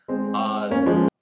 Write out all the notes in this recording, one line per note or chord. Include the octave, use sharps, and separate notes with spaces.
G#3 C4
A#3 C#4
F3 G#3